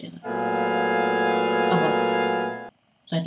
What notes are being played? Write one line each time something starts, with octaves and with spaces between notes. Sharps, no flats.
A#2 F#3 A3 B3 F5 G#5